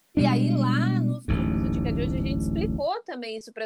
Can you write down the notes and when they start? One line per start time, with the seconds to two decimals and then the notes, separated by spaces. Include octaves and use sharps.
0.17 B2 G3 G#3 D4
1.28 D1 A1 G#2